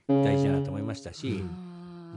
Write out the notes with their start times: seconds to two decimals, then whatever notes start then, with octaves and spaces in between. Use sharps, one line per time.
0.09 C#3